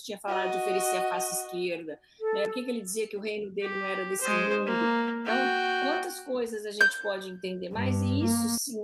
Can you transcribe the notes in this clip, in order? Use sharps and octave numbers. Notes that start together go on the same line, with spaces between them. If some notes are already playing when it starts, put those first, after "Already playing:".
F#4 D#5
A4
G4
G#3 C5
A#3
F#4 G5
G6
G2
A#3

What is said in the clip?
tinha falado de oferecer a face esquerda, né? por que, que ele dizia que o reino dele não era desse mundo. Então, quantas coisas a gente pode entender mais, e isso, sim,